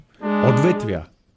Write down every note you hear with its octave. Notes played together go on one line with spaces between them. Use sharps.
G#3 D4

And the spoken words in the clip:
odvetvia,